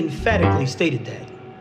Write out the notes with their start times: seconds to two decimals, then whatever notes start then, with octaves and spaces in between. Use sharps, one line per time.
0.18 G2
0.30 F2
0.42 G2